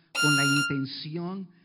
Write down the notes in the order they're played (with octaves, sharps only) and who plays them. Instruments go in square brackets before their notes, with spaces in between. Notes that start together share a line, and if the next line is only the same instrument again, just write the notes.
[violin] F6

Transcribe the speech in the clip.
con la intención